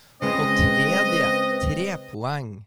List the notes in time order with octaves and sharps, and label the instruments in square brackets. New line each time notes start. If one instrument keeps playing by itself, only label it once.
[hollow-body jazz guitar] C#3 G#3 [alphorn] C4 [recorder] B4 [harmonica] D#5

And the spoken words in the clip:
På tredje tre poeng.